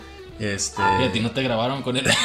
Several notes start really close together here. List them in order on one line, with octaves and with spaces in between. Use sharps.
B5 F6 A5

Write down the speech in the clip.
Este... Y a ti no te grabaron con él.